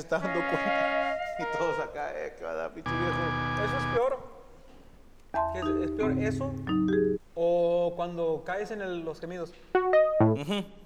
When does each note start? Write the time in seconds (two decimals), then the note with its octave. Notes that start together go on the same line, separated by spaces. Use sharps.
0.23 C#4 D#5 F5
1.42 A#4
2.86 D#2 B2 G#5 D6
5.34 E2 E5 A5 C6
5.62 D#4 G4
6.01 D#2 G#2 C#3 C4
6.67 F#3 D#4
6.88 G4 G#4
9.75 F#4
9.93 D#5
10.20 A2